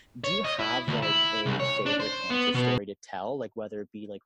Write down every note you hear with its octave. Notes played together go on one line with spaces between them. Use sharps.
C#5
D#5
E4
D2
E4
C2
C#5
D4
C5
B3
B2